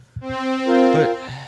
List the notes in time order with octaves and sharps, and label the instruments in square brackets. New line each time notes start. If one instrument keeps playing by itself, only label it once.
[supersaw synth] C4
[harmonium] F4 A#4